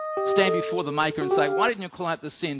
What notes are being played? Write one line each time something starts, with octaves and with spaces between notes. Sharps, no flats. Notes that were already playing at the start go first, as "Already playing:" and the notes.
Already playing: D#5
G4
A4
F#4
G4 F5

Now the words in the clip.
stand before the Maker and say, Why didn't you call out the sin?